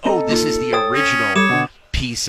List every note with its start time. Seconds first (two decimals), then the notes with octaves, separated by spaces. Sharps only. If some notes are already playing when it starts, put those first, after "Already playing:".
0.05 C4 A4 D#5 A#5
0.29 A#3 D#4 F4
0.73 C5 C#5 G5 D#6 A6
0.94 C#4
1.36 G3 A4 C#5 D6 E7
1.49 B2 D3 F#5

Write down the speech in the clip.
"Oh, this is the original piece